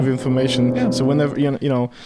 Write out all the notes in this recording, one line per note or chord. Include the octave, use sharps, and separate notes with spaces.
E2 G2 B2 A3 C4 D4